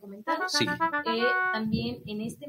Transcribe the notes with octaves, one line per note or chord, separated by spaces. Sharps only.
E4
F#4
D4
D4
E4
D4
E4
F#4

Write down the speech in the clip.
comentado. Sí. Eh, también en este